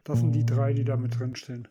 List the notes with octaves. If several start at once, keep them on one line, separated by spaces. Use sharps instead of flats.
A#2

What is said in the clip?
Das sind die drei, die da mit drin stehen.